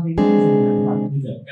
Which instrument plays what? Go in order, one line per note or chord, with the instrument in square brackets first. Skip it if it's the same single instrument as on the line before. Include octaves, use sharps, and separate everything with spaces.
[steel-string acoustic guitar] E3 F#3 G#3 C4 D4 G#4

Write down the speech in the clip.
kayak gini bisa dimanfaatkan juga.